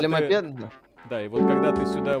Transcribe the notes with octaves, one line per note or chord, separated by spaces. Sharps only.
G3 A3 C#4 F#4 G4 A4